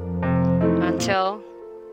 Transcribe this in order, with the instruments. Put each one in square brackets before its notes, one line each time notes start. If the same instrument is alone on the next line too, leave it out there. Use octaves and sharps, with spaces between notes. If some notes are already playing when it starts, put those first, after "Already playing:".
Already playing: [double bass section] F2 F3
[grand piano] C3
E3 A3 C4 D#4
A#2